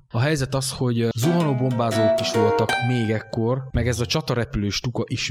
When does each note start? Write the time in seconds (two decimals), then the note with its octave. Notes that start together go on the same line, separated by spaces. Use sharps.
1.22 C#3 B3 D4 E4 G4 C#5
1.40 G#3
1.71 G#2
1.91 C#3 A#3 E4 F#4 E5
2.18 E2 F#3
2.34 C#4 D#4 F#4 G#4 A#4 F5
2.69 G5
3.74 F2